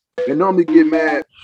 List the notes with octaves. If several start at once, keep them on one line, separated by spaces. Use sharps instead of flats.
B4
D#4
E5
G5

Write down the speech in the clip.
They normally get mad.